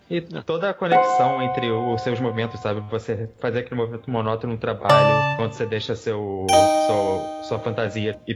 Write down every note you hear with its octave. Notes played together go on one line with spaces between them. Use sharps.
C5 F#5
C#3 D5 A5
D#4 G5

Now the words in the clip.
E toda a conexão entre os seus movimentos, sabe? Você fazer aquele movimento monótono no trabalho, quando você deixa seu, sua, sua fantasia ir